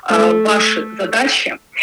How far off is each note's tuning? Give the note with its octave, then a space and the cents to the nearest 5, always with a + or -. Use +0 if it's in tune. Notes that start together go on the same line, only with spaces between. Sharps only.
A3 -10